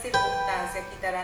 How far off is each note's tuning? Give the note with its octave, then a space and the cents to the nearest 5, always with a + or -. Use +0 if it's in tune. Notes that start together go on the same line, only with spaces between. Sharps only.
B4 +0 G5 +0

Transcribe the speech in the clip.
circunstancias, quitará